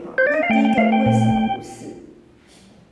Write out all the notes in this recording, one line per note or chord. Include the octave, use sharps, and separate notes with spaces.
C5
D5
D#5
F5
A3 G5
G5
A3 F5
G5
A#2